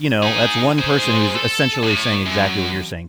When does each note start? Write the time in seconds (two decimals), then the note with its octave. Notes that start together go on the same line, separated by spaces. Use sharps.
0.23 D#4 G#4
0.79 G#4 C5
1.35 A4
1.83 A2
2.26 F#2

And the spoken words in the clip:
you know that's one person who's essentially saying exactly what you're saying,